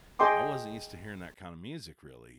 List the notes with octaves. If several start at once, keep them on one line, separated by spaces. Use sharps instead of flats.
G#4 D#5 G5 C6 D6